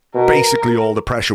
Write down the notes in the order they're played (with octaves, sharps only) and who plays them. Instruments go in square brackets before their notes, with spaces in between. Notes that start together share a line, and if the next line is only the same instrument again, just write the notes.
[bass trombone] B2 [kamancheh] A#4